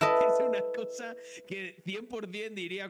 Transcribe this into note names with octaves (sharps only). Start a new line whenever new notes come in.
E4 A4 B4 D#5